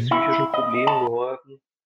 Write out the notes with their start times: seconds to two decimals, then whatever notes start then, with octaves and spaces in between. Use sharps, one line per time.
0.11 E4
0.54 D#5
0.87 A5